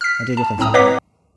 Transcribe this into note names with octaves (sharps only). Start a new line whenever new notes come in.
F6 B6
A5
C2 A2 C4 A#5 D#6
B4 C#5 D#5 F#5 D6 B6